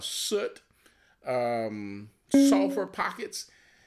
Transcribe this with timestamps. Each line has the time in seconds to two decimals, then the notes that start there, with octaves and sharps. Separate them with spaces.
2.34 C#4